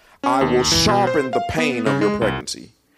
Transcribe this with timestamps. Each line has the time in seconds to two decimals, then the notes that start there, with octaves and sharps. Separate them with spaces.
0.24 C#4
0.41 D#2
0.72 E3
0.89 B2
1.07 C5
1.33 F5
1.58 B3
1.86 C#3
2.01 G#3
2.22 C2